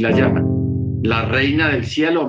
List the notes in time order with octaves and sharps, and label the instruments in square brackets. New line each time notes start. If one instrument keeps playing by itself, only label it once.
[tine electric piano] F2 G#2 C3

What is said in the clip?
la llaman, la reina del cielo,